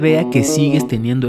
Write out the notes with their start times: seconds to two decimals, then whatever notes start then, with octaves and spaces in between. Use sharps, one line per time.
0.07 B2
0.19 B2
0.34 C#3
0.48 D#3
0.58 D#3
0.67 C#3
0.79 B2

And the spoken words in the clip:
vea que sigues teniendo